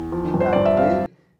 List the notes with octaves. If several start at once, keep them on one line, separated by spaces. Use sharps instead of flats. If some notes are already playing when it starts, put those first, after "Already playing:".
Already playing: E2
F3
G2
C5
G2 D5
E5
C4 F5